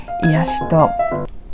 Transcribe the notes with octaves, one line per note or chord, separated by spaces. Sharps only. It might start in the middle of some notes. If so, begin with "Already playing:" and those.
F5
G#6
C4
G#5
F#1
F5
E5
G1